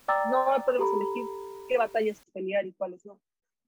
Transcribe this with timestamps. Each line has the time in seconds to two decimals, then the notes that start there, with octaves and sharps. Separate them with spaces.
0.08 D5 G5 A#5 D6 E6 A6
0.79 G4 A4 A#5 B5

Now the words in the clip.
no podemos elegir qué batallas pelear y cuáles no.